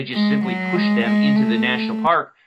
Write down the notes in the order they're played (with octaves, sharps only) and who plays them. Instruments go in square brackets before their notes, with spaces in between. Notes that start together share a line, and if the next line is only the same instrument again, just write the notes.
[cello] G#3
F#3
G#3
G#3
A3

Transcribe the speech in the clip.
it just simply pushed them into the national park